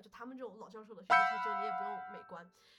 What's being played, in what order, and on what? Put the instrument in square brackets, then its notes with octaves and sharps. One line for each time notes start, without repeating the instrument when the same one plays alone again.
[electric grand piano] F5 F#5 B5 E6 G6 C#7